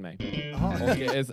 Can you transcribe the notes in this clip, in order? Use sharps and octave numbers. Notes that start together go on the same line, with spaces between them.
G2
D3
A#1
F2
C3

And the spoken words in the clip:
mig. Och eh,